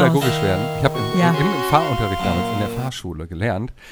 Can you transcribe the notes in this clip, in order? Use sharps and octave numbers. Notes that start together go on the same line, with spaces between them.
D#3 D#4 E4 F5
F#4 C#6
C#4 C6
F5
F#2 A#2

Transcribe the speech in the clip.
pädagogisch werden? Ich habe im, Ja. im, im Fahrunterricht damals in der Fahrschule gelernt,